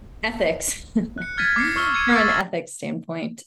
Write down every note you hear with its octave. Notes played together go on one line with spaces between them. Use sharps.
F#6 C#7
F6 G#6 A6 B6 D#7
D6 C7 C#7
C#6 E6 F6 G7
G#6 C#7 D#7
C#6 E6 A6 B6